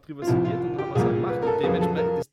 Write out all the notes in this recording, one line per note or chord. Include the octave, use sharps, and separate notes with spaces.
F4
C2 C3 F3 E4
F4
G4
C2 A#2 G3 A#3 G#4
B4
A#4
A4
F2 C#3 F#3 B3 G#4
A4
A#4